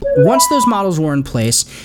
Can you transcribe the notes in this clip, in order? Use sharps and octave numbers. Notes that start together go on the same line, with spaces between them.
C#5
B4
E5
B5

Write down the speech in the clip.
Once those models were in place,